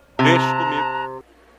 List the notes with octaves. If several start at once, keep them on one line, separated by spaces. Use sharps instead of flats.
C3 A5 A#5 F#6